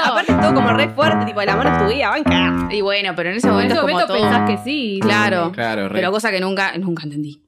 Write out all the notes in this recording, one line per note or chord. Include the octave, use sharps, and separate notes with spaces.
F2
G#2
C3
G#2
A2
A2
G#2
E2
E2
F2
G2
G#2
A2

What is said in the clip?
Aparte estuvo como re fuerte, tipo, el amor de tu vida, banca. y bueno, pero en ese En momento ese es como momento todo. pensás que sí. Claro, Claro, re. pero cosa que nunca, nunca entendí.